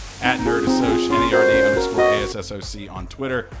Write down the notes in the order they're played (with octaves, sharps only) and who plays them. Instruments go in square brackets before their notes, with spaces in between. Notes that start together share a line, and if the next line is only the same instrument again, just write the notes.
[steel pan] C4 [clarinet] D#4
[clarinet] D#4
[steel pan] F4 G#4
[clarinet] C#4
[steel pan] C4 [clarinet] D#4
[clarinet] C#4
[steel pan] F4 G#4
[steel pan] C#4 [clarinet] F4
[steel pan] F#4 A#4 [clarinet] C5
[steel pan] C#4
F#4 A#4
[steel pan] F#4 [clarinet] D#5